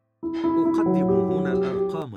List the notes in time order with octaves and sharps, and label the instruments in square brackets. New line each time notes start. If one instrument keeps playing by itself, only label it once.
[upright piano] E4
E4
E4
F#3
G4
F#3
G4
G4